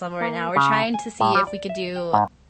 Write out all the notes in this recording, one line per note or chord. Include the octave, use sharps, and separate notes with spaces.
A#3
C#3
G#5
A2
G3
D5
E5
G5
G#2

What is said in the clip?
level right now. We're trying to see if we could do